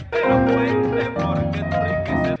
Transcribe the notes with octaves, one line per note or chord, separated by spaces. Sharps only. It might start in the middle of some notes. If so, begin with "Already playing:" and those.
A#4
A#2 G3 C4 C5
A#4
A#4
G#4
A#4
F2 D#3 A#3 D5
D#5
F5
D#5
D2 C3 F3 D#5